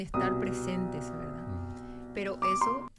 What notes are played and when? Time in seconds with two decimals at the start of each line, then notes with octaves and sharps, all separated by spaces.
0.14 C2 B2 D#6
2.42 D6
2.61 C6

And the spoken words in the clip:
estar presentes, ¿verdad? Pero eso,